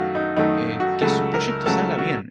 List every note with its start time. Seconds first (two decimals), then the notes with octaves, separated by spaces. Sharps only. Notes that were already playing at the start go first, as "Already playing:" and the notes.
Already playing: F#2 D#3 A3 F#4 F5
0.15 D#4
0.36 F#2 D#3 A3 D#4
0.80 F#4
1.01 C#2 C#3 F#3 A3 A4
1.34 A#4
1.66 C#2 C#3 F#3 A3 A4
1.98 F#4